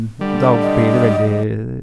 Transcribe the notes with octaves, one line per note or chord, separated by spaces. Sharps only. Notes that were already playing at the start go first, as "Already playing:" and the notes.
D3 G3
D#5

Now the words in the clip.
da, blir, det veldig,